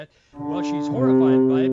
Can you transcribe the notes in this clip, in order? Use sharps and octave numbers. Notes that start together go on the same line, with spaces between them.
D3
C3